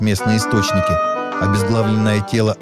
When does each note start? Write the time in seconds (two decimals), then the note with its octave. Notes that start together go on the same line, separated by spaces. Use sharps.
0.20 B3
0.41 D4
0.68 D#5
1.15 B3
1.34 D4
1.58 A#3
1.82 G3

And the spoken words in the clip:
местные источники. Обезглавленное тело